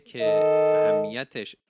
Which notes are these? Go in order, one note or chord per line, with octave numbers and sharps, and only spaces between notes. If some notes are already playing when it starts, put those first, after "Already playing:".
D#3 A4 D#5